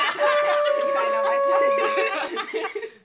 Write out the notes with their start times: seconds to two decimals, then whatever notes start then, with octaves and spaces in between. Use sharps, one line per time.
0.20 D5
0.68 C#5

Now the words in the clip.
Isso aí não vai sair.